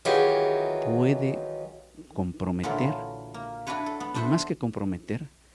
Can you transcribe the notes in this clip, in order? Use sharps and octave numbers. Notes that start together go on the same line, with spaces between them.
D#3 E3 F#3 G#3 F4 G4
A#2 D3 E3 F#3 F4
A#3
D4 E4 F#4 B4 C#5
A4
B3
D4 C5 E5 F#5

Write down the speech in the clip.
puede comprometer y más que comprometer,